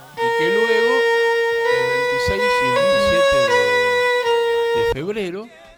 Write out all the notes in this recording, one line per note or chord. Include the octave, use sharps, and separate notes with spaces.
A#4
B4
B4
C#5
B4
A#4